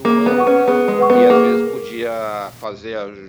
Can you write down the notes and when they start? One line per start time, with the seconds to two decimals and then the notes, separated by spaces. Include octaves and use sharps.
0.05 A#3 G#4
0.26 B3
0.36 B4 F#5 C#6
0.47 C#4
0.67 B3 G#4
0.88 G#3
0.99 B4 F#5 C#6
1.10 B3
1.30 A#3 G#4